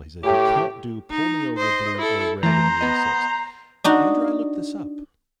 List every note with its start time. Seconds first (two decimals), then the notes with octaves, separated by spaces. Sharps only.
0.23 A2 G4
1.10 D#4
1.57 C5 D#5
1.98 E4 A4
2.43 E3 A3 C5 A#5
2.81 B3 D#5
3.84 D4 D#4 F#4